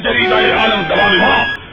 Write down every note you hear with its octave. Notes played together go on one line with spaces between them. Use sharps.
F#4
G5
G#6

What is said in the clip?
جریدہ عالم دبا